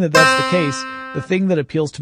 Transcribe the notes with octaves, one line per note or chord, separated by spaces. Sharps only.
C4 C5